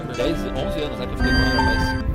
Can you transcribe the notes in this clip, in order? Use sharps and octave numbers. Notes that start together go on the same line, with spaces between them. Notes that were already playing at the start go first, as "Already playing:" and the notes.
D4
C3 B3 G6 A#6
A5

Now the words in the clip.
Né? 10, 11 anos né, que eu fiquei no Angra, mas.